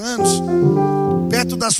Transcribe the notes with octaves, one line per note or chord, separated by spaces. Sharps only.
F2 G4
F4
D3 G3
G4
F2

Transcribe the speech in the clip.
anos, perto das